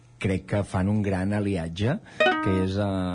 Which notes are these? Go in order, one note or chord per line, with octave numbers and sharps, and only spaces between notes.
D#5
F#4
D#4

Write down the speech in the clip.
crec que fan un gran aliatge que és uh,